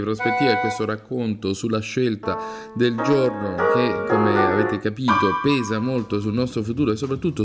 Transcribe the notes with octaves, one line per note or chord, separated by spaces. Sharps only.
B4 F#5
A3
C#4 D#4 C5
G#3 C#4 A#4 D6
F3 F#3 G#4
D4 F#4 D5
F3
B5 C#6 D6 G6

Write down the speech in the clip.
prospettiva e questo racconto sulla scelta del giorno che, come avete capito, pesa molto sul nostro futuro e soprattutto